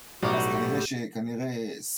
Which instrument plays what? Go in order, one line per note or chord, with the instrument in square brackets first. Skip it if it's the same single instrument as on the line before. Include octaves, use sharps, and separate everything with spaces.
[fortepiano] B1 D6 [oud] A2 [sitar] G3 [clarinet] F#4